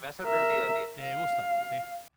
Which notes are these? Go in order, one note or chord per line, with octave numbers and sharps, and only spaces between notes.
A#4 E5
F5